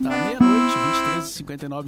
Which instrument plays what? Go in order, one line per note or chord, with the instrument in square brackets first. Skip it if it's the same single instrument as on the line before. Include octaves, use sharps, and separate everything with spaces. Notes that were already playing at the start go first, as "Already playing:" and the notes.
Already playing: [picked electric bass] C4
[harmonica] B3 D4
[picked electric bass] B3 [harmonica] C4 E4